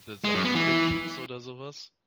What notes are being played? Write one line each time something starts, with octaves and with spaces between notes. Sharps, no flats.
G#3
F#2
B3
E3